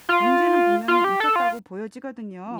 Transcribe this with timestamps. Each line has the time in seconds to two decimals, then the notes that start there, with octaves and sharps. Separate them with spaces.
0.09 F4
0.88 F4
1.04 G4
1.20 A4
1.36 F4